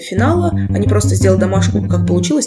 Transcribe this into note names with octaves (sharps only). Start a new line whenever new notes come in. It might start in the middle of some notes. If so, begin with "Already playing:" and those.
G2 A#3
G2
G2
G2
G2 C4
G2 C#4
G2 C4
G3
G2 G#3
G2 F3
A#3
G2 G#3
G3
G2 F3
G2